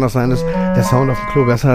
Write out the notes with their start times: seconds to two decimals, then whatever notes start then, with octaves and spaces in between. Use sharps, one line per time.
0.21 E3
0.53 F#3
0.85 G#3